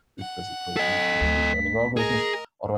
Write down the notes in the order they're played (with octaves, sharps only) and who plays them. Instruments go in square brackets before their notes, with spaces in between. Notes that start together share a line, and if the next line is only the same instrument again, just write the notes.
[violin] F#5
[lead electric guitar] A4 D#5 [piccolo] B6
[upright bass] D2
[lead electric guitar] G#4 [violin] A#4 D#5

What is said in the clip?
ütközik, hogy mit tud egy deep learning algoritmus, arról